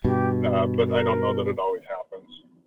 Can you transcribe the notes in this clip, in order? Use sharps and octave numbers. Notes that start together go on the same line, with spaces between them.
G2 B2 G4
A#4